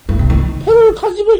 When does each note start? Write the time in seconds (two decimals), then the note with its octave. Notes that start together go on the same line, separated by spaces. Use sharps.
0.09 G2
0.19 C3
0.30 D#3